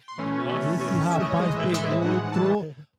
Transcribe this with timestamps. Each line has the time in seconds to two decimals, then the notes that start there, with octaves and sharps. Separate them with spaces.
0.08 C6
0.18 E3 A3 C#4
0.49 E3 A3 C#4
0.80 E3 A3 C#4
1.10 E3 A3 C#4 E5
1.20 D#5
1.31 C#5
1.40 A2 E3 G#3 D#5
1.56 E5
1.72 A2 E3 G#3
2.02 A2 E3 G#3 F#5
2.32 A2 E3 G#3 A5